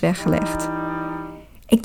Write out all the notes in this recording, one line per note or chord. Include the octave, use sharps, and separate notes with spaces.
E3 G3 D#4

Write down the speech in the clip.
weggelegd? Ik